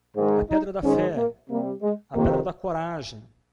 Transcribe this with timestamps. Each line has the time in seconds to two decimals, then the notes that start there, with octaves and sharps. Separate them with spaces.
0.16 G#2 D#3 G#3
0.50 D#4
0.83 G#2 D#3 G#3 C#4
1.16 A#3
1.49 C3 G3 A#3
1.82 G#3
2.16 F2 C3 D#3 A#3